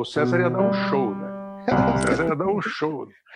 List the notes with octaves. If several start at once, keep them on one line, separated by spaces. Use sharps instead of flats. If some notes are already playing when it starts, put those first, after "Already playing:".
B2
G3
C2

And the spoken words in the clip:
O César ia dar um show, né? O César ia dar um show,